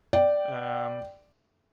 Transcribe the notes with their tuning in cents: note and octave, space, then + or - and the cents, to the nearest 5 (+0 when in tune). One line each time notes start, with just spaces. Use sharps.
D5 +0 G5 -15